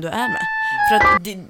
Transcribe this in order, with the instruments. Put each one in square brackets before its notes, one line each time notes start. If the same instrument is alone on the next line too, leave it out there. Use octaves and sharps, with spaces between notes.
[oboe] A5
G#5
[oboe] C5 [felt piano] D6 B6